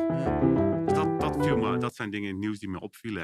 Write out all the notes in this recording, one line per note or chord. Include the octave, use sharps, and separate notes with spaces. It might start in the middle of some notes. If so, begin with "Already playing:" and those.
Already playing: E4
E3
D2
C3 E3
G2 E4
E3
G2 G4
E3
D2
D3 B4
E2 A4
B2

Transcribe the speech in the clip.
Ja. Dus Ja. dat, dat, viel me, dat zijn dingen in het nieuws die me opvielen.